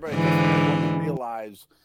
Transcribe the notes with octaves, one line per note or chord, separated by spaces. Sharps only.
G#2 D3 E3